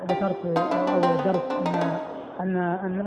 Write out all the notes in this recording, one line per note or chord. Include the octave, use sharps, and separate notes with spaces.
F4 G4
D#4 F4
D4 E4
C4 D4
C4
B3
C4
C4 D4
D#4
D4
C#4 D#4